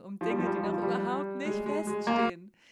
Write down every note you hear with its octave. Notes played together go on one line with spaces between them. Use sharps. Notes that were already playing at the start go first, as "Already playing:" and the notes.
F3
G3
F3
G3
F3
G3
F3
G3
G#3
G#3
G#3
A#3